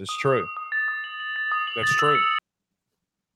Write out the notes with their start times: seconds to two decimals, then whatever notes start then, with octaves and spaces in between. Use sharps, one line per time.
0.09 D#6
0.25 D#6
0.40 D#6
0.57 D#6
0.72 A6
0.88 D#6
1.04 F#7
1.20 F#7
1.36 A6
1.52 D#6
1.67 F#7
1.83 A6
1.99 E6
2.15 C#7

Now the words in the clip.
It's true. That's true.